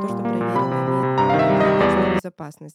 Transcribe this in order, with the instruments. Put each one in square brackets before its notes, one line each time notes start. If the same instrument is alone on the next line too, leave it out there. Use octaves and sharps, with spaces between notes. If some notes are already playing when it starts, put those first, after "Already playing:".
Already playing: [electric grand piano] G3 C6
A#2
A#3
A#2
C3 B5
C3
C3
C3
G2 A#5
D#3 F5
E5
G3
G3 D#5
E2 D5
F#3